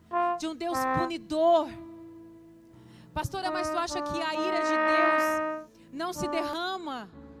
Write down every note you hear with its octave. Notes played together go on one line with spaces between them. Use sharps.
F4
C4
D#4
D4
D#4
D4